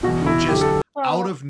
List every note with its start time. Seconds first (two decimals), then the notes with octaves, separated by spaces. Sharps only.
0.03 E2 B2 F#4
0.26 E4
0.49 F#2 D3 G4
0.61 A4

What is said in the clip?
You'll just out Well, of yeah.